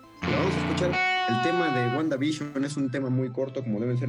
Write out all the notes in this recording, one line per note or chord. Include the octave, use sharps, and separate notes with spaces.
F2 D3
F#4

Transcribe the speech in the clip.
Vamos a escuchar el tema de WandaVision, es un tema muy corto como deben ser